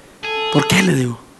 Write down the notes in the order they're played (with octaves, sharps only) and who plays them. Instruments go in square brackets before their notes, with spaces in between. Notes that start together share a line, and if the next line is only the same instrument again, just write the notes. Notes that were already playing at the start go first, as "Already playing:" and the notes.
[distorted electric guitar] G#4 [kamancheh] A4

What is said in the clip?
¿Por qué le digo?